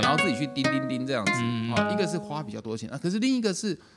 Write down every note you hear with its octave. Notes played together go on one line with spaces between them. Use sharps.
B3
C#5
D#4
F4
G#3